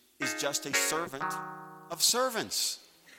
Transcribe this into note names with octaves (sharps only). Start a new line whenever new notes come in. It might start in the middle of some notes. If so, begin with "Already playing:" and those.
D#4 F4 G#4 A5
C#4 F#4 G#4 A#4 C5 C#5
D#3 F#3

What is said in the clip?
is just a servant of servants.